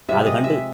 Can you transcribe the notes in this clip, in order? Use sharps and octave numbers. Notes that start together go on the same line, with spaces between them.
C3 F3 G#3 E5
D#5
E5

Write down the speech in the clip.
அது கண்டு